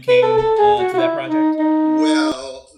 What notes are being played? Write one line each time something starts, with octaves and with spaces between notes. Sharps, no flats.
B4
A4
A4
G#4
F#4
F#4
E4
D#4
D#4